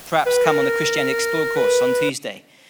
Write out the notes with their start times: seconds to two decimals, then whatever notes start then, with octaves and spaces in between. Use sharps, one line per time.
0.26 B4
0.45 A#4
1.57 B4